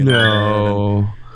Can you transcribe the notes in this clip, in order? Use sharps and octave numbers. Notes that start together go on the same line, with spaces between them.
G6
F#6
G#6
A6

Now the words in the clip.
And all that.